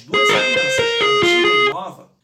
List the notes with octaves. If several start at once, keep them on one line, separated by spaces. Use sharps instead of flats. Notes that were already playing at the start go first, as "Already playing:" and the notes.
G#4
A#4
C5
C5
A#4
G#4
F4
G#4